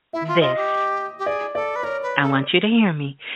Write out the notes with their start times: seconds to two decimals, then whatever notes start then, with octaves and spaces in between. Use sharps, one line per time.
0.13 E4 E5
0.28 F4
0.42 F4 D#5
0.56 G4
1.19 G4
1.26 G#4 D5
1.55 A4 D5
1.76 B4
1.83 A#4 C#5
2.03 B4
2.22 A4